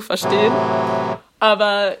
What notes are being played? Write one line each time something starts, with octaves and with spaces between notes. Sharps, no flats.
A2 C3 E3 F#3